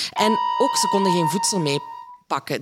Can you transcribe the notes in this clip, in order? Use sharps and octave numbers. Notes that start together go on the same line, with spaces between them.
A#5 B5